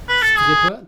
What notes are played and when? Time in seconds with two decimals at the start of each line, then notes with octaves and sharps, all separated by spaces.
0.08 B4
0.21 A4
0.36 G#4